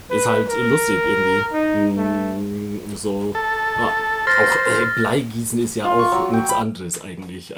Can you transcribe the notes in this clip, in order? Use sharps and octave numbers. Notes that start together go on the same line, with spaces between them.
B4
A#4
D#4
A3
A4
C5 F6 A6 A#6
F4
C#6
F#3
G5
B5